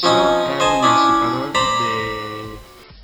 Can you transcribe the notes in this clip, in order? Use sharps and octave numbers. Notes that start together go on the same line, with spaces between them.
F3 C4 C#4 D#4 D#5 D#6
C5 D#5 G#5 A5
C#4 D4 E4 D5
C5 D5 A#5 B5